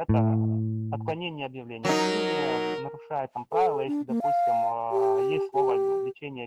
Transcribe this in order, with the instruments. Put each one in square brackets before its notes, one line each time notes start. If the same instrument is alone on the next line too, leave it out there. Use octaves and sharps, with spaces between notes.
[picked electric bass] A2
[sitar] F#3 D#4 [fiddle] A#4
[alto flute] A4
D4
A#3
F5
G4
G4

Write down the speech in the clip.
это отклонение объявления. Объявление нарушает там правила, если, допустим, а, есть слово лечение